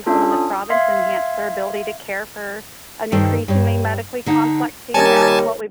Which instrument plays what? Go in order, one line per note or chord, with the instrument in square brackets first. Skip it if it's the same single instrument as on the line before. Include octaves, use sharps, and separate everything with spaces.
[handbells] C#4 D4 F4 A4
D#6
E5 F5 C6 G#6
[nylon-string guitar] G2 D#3 A4 C5
G2 C#5
D3 D#4 F#5
[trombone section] D#2 D#3 G3 [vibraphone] A#4 C#5 [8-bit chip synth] G#5 A5